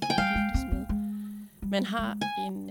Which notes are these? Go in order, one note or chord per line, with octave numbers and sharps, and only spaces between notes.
G#5
G5
G3 F5
G#3
C4
C4
G#3
G3
G#3
G#5